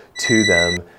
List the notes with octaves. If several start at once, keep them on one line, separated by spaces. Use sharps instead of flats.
B6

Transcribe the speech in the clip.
to them,